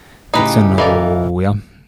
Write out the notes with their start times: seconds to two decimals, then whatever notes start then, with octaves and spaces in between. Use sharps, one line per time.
0.34 A2 C#3 D#4 G4 B4 A#5
0.78 E3 A4 A#4 D5 D#5 F5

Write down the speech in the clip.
et see on nagu jah